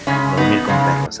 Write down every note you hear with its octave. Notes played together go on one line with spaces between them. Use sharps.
C#3 G#3 C#4
B3 D#4
C#3 G#3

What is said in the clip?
dormir con perros.